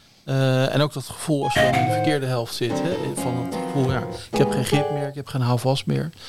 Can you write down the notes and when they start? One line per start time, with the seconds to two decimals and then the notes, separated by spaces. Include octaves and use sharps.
1.42 G#5
1.56 A1 D#5 F5
1.73 A2 D#3 F#5
1.88 C5
2.70 D3 D#3 F#3 C4
2.91 F2 B2 D#4 A4
3.17 F#2 F3 C#4
3.52 D#3 F3 F#3 B3 C4
4.33 D#2 G#2 G#3 B3 G4 G#4
4.72 G#4 A4 D5 F#5 G5